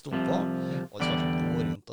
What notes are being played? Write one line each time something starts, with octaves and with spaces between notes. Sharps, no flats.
C2 C3 F3
E2 D3 G3 D5